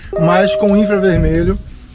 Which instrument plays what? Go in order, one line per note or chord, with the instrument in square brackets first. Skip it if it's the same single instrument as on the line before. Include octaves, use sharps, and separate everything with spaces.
[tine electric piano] G4 D#5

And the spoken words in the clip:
mas com infravermelho.